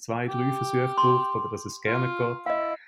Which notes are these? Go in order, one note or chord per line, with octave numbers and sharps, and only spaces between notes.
G4
C6
F4
E4 D#5 F5